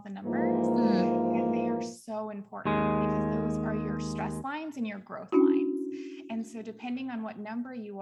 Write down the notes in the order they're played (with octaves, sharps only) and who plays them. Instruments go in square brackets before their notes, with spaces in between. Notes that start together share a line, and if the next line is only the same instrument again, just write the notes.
[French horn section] G#2 E3 F3 A#3
[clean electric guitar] D#2 G#3
[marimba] C#4 D4 E4 F#4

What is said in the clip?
the numbers. Mhm. And they are so important because those are your stress lines and your growth lines. And so, depending on what number you